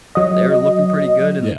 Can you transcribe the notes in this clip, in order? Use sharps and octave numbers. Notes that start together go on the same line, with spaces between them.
F#3 D#5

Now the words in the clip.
They're looking pretty good. And Yeah.